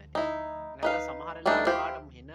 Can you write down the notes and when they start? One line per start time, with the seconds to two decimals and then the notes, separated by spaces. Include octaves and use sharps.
0.15 D#4 E4
0.83 D#4 B4 F5
1.46 E3 G3 A3 D4 D#4
1.67 E4 F4 G4 C5